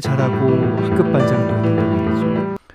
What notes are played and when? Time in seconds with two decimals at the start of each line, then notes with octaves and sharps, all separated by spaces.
0.05 A2
0.19 G3
0.33 A2
0.48 E3
0.63 A2
0.77 G3
0.92 A2
1.05 E3
1.20 A2 D5
1.34 G3
1.49 A2
1.63 E3
1.78 A2
1.92 G3
2.07 A2
2.21 E3
2.36 G3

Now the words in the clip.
잘하고 학급 반장도 했는데 말이죠.